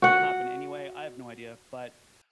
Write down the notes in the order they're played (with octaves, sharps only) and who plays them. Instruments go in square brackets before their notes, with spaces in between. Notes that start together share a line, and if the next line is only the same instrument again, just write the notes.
[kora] F#4 F#5